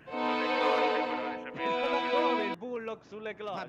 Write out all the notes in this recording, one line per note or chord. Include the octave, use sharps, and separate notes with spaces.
B3 D#4 A4 C5 F#5
B3 E4 B4